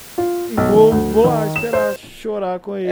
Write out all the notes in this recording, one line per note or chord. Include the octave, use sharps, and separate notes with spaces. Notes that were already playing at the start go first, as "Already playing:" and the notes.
F4
B1
D#3
D2
D#3
E7
C5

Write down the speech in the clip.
e vou, vou lá esperar, chorar com ele.